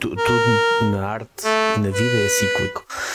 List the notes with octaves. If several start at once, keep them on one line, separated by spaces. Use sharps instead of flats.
A#4
A3
B4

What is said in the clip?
tudo na arte e na vida é cíclico.